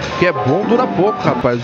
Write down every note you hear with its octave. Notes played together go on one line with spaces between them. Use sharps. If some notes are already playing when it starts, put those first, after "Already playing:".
G4 D5 C6
G#4 C5 D5 F#5
D#3 F3 G3 B3 C4 D4
F5
F#5 D6
C2 B2 F#3 A4